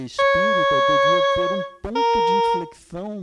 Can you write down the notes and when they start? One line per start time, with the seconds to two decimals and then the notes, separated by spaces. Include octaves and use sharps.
0.19 C#5
1.96 A#4